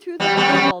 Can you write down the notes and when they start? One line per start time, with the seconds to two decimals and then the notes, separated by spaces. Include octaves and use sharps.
0.20 G3 B3
0.37 G3 B3
0.49 C#4
0.54 G3 B3